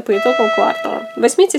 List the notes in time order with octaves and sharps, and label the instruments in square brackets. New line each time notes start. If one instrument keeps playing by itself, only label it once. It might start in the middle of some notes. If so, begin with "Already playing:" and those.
[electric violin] E5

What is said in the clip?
по итогам квартала. Возьмите